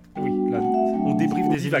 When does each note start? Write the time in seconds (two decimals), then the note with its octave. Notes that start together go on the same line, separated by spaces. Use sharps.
0.15 G3 B3 D4 F#4 G5
0.54 A3 C4 F#4 F#5
0.65 F#5
0.74 E5
0.93 F#3 A3 D4 G5
1.32 A3 D4 F#4 F#5